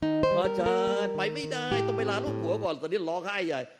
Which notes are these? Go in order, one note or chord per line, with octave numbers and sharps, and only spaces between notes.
D#3 D#4
C5
G3
A#4
A#3
A#4
G3
D#3
D#3
A2 G4
C4
A2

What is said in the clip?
อาจารย์ไปไม่ได้ ต้องไปลาลูกผัวก่อน ตอนนี้ร้องไห้ใหญ่